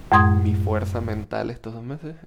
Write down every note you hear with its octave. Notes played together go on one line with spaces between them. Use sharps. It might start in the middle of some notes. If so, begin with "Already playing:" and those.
F#2 A2 G#3 C6 D#6 G#6